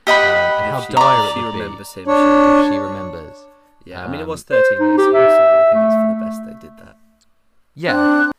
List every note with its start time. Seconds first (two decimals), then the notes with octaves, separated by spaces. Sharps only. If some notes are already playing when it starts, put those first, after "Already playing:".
0.07 G4 D#5 F#5 B5
0.97 D5 A#5
2.07 D4 C#5
4.52 C5
4.80 D#4
4.98 G4
5.15 E5
5.74 A3
7.88 C4 D4 F#6